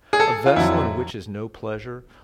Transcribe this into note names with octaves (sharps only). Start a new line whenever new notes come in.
G#4
A4
F4
F2 D3 F#3 E4